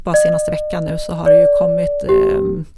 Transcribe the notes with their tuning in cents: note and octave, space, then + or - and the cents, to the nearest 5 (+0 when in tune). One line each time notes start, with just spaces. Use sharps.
D#5 -45
D5 -20
G4 -20